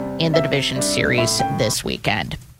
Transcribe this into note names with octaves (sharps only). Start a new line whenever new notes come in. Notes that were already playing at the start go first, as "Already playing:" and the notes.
Already playing: E2 C3 G3
C3 E5
G3 D4
A2 E5
G5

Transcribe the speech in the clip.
in the division series this weekend.